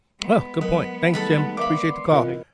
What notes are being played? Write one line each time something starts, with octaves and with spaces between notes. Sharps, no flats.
G#3 B3
F#3 A#4 B4
D#3 F#3 G3 A3 A4 F#5 B5
A#4 D5 E5 F5 B5 C6 D6
C3 E3 F4 A#4 D#5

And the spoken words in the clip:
Oh, good point. Thanks, Jim. Appreciate the call.